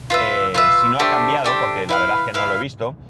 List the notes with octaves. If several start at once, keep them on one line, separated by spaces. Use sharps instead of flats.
F4 B4 E5
F4 B4 E5
A3 D4 G4 C5
A3 D4 G4 C5
E4 B4 F5
E4 B4 F5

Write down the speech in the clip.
eh, si no ha cambiado, porque la verdad es que no lo he visto,